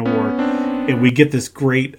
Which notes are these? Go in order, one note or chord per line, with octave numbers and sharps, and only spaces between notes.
B3 C#4
C4 D4